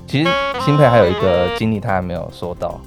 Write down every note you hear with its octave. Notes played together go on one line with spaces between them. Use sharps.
C#4
B3
C4
G3
G#3
A3
A#3